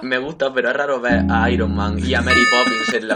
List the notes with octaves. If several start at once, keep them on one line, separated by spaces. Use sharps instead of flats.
E2 G3 C#4
D#6 A6 C#7